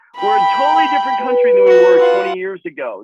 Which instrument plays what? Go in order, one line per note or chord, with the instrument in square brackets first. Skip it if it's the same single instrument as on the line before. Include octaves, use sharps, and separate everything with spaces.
[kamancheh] G5 B5
[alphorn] B4
[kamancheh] F#4
F4 F#5